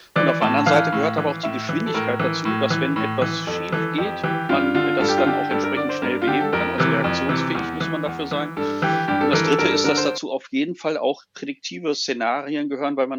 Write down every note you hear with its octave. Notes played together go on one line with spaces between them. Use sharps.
E3 D5
A2 A5
E3 F5
A2
E3
A2 E5
E3
A4
A2 A#4
E3
A2
E3
A2
E3
F2 A4
E3 A4
F2 G4
E3 G4
G2 F4
D3 F4
G2 A4
G4
F4
D3 G4
G2 A4
A#4
D3 D5
C5
G2 A#4
F4
D3 G4
A4
F2 A#4
C3 E3
F2
C3 E3
E2
E3
E2
E3
G2 A4
E3 G4
G2 G4
A4
E3 A#4
A4
G2 A#4
A4
D3 A#4
C5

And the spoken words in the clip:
und auf der anderen Seite gehört aber auch die Geschwindigkeit dazu, dass wenn etwas schief geht, man das dann auch entsprechend schnell beheben kann. Also reaktionsfähig muss man dafür sein. Und das Dritte ist, dass dazu auf jeden Fall auch prädiktive Szenarien gehören, weil man